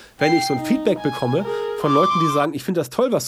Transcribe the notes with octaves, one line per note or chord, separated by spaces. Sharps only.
G5 C7
D#4
G#5
G#4 A#4
C6 D6